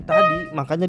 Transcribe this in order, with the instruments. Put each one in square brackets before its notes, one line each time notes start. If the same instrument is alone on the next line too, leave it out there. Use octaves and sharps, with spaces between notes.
[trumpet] D#5